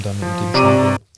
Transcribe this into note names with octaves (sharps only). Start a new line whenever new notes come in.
F3
C3 D5 A#5 C#6 D6 D#7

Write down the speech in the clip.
dann in dem Genre